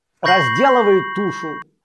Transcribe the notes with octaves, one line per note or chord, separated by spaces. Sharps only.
B5 C#6 G6 A#6 C7 F#7